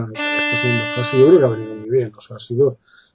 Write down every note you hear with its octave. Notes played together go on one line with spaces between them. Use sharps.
D4